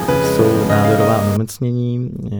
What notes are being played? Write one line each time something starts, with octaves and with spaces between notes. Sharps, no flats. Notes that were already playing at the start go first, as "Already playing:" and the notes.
Already playing: F2 F3 G#4
C#3 B4
G#3
F3
F2
C#3 D#5
G#3 F5
A#3 D#5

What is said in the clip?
jsou nádorová onemocnění